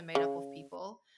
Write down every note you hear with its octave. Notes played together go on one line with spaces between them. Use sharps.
C#3